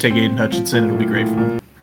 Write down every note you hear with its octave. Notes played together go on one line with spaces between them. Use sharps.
C4
F3
A#2
A2
A2
A#2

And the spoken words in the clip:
take Aidan Hutchinson, it'll be great for them.